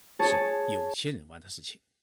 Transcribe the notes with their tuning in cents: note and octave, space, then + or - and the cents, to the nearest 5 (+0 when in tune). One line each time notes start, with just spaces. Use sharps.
G#4 +0 C#5 +0 A5 +0